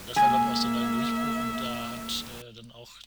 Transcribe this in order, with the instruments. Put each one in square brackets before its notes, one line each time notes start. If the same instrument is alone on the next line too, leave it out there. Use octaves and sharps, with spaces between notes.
[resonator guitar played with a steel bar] G#3 G#5 [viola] A#3 E5